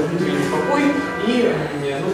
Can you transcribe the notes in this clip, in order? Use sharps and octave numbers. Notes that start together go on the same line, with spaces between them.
E3 F#3 G4 B4